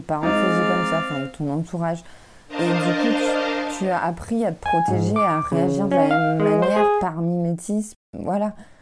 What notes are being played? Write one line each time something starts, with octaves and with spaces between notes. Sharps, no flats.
G#3 C4 D#4 D5 F5
D4 A#4 C5 D#5 F5 A5
G#5
G#2
D6
C#3
C#4
F5
G#3
C5
G#4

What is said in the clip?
parents faisaient comme ça, enfin, ton entourage. Et du coup, tu, as appris à te protéger, à réagir de la même manière par mimétisme, voilà,